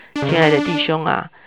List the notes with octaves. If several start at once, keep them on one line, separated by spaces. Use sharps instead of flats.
D4
C#3
D#3
E3
D4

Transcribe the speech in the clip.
亲爱的弟兄啊，